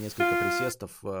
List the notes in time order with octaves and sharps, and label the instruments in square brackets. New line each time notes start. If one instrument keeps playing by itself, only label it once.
[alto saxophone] F4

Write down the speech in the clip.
несколько присестов,